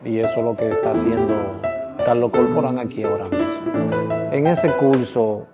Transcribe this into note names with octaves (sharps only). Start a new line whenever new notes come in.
E5
D5
A4
G4
E2 E3 A3 E4
E4
G4
E4
E5
D5
B2 B3 A4
A4
D4
E4
E4
A2 E3 A3 D4
B4
E5
G5
E5
B4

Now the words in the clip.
Y eso es lo que está haciendo Carlos Corporán aquí ahora mismo. En ese curso,